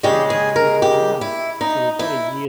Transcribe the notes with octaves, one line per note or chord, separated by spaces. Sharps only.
D#2 C#3 G#3 G4
G#4
A#4
G4
E4
D#4
E4